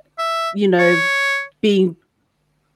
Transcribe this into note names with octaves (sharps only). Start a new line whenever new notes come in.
E5
C#5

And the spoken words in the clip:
you know, being,